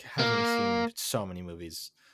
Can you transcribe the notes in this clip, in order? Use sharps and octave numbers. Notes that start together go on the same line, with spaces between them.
A#3